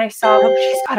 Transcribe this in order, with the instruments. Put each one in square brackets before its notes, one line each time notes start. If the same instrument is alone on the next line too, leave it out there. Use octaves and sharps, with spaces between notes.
[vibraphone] G4 C5 G5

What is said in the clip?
I saw oh, she's got